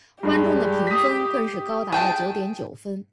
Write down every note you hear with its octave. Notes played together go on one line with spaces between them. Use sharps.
G2 G#3 D4 G4
D#6 B6
G#4 G5 A5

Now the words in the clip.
观众的评分更是高达了九点九分。